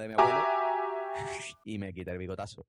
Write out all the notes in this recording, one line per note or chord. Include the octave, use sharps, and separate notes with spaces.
F#4 G4 E5 G#5 A#5 D6